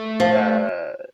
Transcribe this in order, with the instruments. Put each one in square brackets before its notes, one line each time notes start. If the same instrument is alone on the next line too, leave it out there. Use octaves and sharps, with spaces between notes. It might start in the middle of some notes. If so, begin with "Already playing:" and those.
Already playing: [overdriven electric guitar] A3
[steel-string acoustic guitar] F3